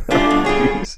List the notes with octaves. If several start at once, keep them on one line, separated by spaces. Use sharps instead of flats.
G3 A3 C#4 D4 E4 F4
B2
G3 F4 G#4 C#5